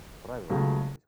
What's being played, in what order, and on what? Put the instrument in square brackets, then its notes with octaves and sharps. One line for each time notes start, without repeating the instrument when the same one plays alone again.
[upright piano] C#2 C#3 F#3 A3